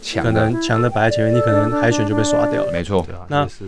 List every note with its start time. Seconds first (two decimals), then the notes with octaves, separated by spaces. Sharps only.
0.11 E4
0.31 G5
0.51 E4
0.71 A4
0.90 G5
1.10 D5
1.30 A4
1.50 D4
1.70 D4
1.89 D4
2.10 D4
2.29 D5
2.49 G4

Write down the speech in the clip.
可能强的摆在前面，你可能海选就被刷掉了。没错，那